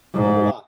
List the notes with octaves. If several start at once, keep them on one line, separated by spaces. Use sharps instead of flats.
G#2